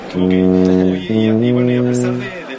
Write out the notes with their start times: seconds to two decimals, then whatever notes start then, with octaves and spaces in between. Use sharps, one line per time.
0.16 F#2
1.09 A2
1.40 B2